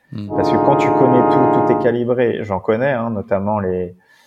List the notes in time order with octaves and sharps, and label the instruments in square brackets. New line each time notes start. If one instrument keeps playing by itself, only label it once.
[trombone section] A1 D3 D#4 F4 G#4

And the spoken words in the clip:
Hmm. Parce que quand tu connais tout, tout est calibré. J'en connais, hein, notamment les